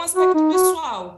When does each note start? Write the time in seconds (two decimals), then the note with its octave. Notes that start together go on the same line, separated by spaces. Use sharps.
0.16 F#4
0.34 D#4
0.53 F#4